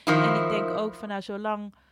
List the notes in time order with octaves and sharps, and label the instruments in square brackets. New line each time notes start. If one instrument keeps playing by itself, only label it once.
[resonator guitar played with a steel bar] D#3 F3 E4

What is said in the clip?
En ik denk ook van nou, zolang